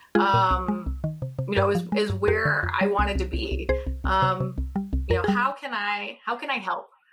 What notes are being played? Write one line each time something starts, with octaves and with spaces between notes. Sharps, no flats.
G#3 F4 G#4
A#2
C2
G#3
C2
D#3
C3
C3
G2 G4 A#4
F3
G#3
G2
F2 G4 A#4
D3
F2
G3
C2
C2
C2
C2
C2 G#4 C5
C2
C2
C3
C3
C2
G3
C2
F2 A#4
G3 G#4